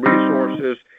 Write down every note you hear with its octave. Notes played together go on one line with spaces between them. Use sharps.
G3 C4 D#4